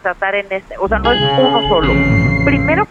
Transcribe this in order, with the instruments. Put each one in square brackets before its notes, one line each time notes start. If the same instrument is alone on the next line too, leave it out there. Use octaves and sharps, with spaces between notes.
[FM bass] C2
[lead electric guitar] G#4 [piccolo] F#7
[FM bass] C#3
G1
[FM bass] A1 [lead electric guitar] F2 C#3 [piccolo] C7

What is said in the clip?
tratar en este, o sea, no es uno solo. Primero